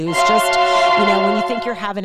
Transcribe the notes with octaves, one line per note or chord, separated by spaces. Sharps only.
F#4 C#5 E5 F5 A5 C6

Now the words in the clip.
who's just, you know, when you think you're having